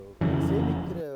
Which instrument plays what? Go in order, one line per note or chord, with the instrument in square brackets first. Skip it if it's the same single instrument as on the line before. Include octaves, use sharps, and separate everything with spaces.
[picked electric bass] F2 C#3 E3